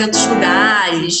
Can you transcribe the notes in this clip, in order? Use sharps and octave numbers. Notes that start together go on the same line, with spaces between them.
A2 E3 G#3 C4 E4 F#4 G4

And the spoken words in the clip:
em outros lugares.